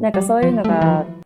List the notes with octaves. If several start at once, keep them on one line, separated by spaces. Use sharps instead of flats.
G3
F3
A3
G3
E3
F3